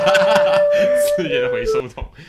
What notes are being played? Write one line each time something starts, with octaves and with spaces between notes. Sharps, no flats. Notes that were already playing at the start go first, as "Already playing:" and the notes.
Already playing: D5
D5
B4
A4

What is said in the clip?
资源回收桶，